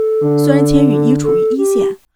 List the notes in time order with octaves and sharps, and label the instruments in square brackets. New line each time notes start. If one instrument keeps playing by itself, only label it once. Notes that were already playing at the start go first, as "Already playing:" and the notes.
Already playing: [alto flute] A4
[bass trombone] D3
[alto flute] A4
G4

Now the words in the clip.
虽然千羽一处于一线，